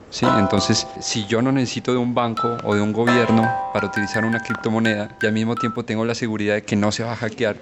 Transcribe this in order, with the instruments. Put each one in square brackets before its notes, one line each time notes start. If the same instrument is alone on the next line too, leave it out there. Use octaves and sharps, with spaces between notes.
[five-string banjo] C4 F4 B4 E5 [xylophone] B5
[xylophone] D6
E6
F6
[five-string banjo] G3 C4 E4 [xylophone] A6
[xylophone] G6
F6
G6
A6
G6
F6
G6
G6
E6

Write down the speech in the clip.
¿sí? Entonces, si yo no necesito de un banco o de un gobierno para utilizar una criptomoneda y al mismo tiempo tengo la seguridad de que no se va a hackear,